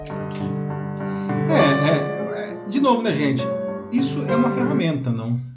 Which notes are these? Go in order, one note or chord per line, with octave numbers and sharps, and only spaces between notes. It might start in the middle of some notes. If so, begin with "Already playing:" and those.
Already playing: D3 D#5
G2
D3
G2
G2
D3
C#5
F3 D5
G#3
G#3
F3
F3
A2
G2 C#5
G2
D3
G3 C5
D3